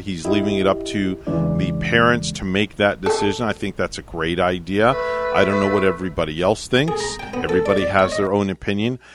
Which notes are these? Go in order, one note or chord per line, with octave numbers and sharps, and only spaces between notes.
E4 G4 D#5
E2 C#3 E3 G#3 D4 D5
A4
A3 B4
G#4
A#5
G5
B3
A4
D5
D5
C#5
D#5